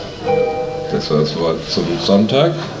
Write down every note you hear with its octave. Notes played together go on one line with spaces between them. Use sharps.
D#3 B4 G5